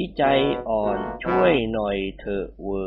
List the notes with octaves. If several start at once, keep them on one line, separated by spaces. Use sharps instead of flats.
G#1 C#2 B2
B2 A3 A#3 F4 F#4
G#2 B2